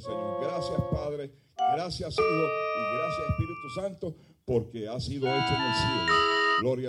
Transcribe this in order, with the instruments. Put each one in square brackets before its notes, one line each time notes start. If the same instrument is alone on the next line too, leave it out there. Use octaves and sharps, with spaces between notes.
[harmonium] F3 C#5
[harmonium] A#3 G4 F5 [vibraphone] F#5
[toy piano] A4 [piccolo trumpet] D#5 [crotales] D6 D7
[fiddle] E4 F6 [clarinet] F#5
[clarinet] A5
[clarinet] G#4 [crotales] D#6 E6 A#6